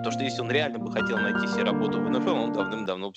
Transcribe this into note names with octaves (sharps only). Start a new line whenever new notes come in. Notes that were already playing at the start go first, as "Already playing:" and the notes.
Already playing: A#2 F5
C4
A#2
A#2
A#2
G3
G3 F6
A#3 G6
G3 F6
A#3
D3
A#3
D4
D4
D4
D4 F6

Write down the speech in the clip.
Потому что если он реально бы хотел найти себе работу в НФЛ, он давным-давно бы